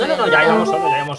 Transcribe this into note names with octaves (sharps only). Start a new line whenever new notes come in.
A#4
A3
G4
A5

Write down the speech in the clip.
no, no, no, ya íbamos solos, ya íbamos